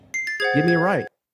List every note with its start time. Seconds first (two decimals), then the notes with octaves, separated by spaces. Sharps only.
0.14 C7
0.27 A6
0.40 G#4 C5 F#5 G#6
0.68 G#6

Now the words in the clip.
give me a write.